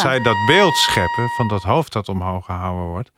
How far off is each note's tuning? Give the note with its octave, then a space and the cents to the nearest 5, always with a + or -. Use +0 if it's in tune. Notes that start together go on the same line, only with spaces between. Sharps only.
A#5 +25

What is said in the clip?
zij dat beeld scheppen van dat hoofd dat omhoog gehouden wordt,